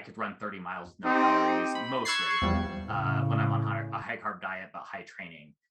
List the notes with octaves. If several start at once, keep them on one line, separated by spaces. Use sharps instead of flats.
C4 D#4 G4
B5
C#6 E6 F#6 G#6 A6 C7
E2 F3 G3
A2 C#3